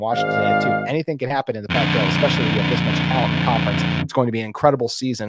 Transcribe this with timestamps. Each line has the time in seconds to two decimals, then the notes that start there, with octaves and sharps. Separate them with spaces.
0.12 G#1 G#2 D5 F5
1.70 F2 D3